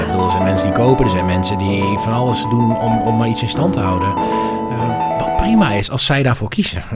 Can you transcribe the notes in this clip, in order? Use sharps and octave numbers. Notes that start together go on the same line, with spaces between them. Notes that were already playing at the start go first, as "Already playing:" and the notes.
Already playing: A1 A2 A3
F#5
B5
A5
F#2 D3 B3 E5
D5
F#5
A5
F#2 F#3 B3 B5
A5
F#5
A5
E1 E2 B2 A3
B5
A5
F#5
D2 D3 B3 A5
B5
A5
E5
F#5
A5
D2 D3 B3 F#5
A5
F#2 E3 B3
B5
B5
F#1 E2 E3 A3 A5
B5
E2 E3 B3 A5
F#5
A5
E5
F#5
A5
A1 A2 E3 F#5
A5